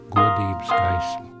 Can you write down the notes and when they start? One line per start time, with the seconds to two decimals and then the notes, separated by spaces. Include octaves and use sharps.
0.16 A#4 F5 C6 D#6
0.68 A#4 F5 C6 D#6